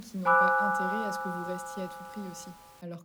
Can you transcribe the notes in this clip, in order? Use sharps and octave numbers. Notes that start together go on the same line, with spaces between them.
C5 G#5 B5 D6 E6 F#6